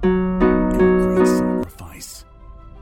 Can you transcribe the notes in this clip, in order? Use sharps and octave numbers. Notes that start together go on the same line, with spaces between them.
F#3
B3 D#4 F#4
F#3
B3 D#4 F#4